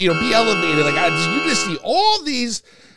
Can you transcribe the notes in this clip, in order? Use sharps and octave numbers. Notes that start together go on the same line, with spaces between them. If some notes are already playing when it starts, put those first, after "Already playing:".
E2 C#6 E6 F6 G6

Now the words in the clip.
You know, be elevated. Like I just you just see all these